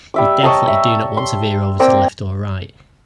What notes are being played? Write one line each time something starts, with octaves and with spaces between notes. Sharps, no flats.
G3 E5 D6
C#5 D#5 A5 A#5
E5
C6
A#3 C4 D5 A#5